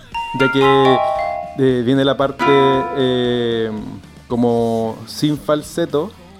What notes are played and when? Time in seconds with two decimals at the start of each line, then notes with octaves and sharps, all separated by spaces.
0.14 A#5
0.40 F6 C7 D7 F7
0.61 G#5 C6 E6 B6 F7
0.85 D#5 E5 G5 C#6
1.19 F5
2.39 B3 E4 F4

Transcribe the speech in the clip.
Ya que eh, viene la parte eh, como sin falseto